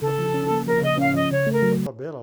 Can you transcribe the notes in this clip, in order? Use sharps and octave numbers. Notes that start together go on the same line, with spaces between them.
C#3 A4
F3
C#4
A#3
F3 A#4
C#3 D#5
C#4 F5
F3 D#5
C#3 C#5
A3
A#4
F#3